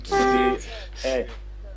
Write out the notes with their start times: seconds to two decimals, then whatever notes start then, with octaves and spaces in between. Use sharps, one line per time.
0.12 G4